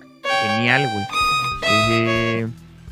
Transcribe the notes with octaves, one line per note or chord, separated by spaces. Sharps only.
C#5 G5
G5
D#6
E5 D#6
C#5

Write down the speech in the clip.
genial, güey. Eh,